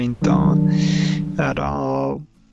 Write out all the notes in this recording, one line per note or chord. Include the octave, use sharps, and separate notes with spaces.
D#3 F#3 G3 D4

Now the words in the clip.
Então, era